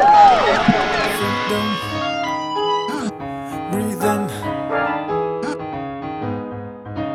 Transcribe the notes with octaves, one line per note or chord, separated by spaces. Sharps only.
G#2
G#3 A3
C#4 B4
C#5 C6
F5
B5
C#4 F#4 G#4 G#5 E6
B5
A4 A#4 D5 D#5 F5 G#5
D4 A5 B5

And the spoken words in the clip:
Freedom. Breathe in.